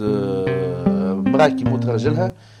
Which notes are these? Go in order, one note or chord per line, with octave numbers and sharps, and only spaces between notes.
C3
C3
G3
C4
A#2
A#2